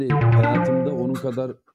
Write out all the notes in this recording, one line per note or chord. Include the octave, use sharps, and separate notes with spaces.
D3
A#2
A#2
D4
F3